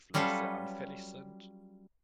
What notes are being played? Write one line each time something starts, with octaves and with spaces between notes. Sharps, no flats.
F#3 G3 C#4 F4 A4 B4